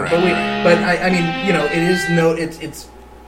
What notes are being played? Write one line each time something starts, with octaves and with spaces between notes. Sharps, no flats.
G#3 F5
C4 G5
G4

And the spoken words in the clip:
You're but we, right. but I, I mean, you know, it is note it's it's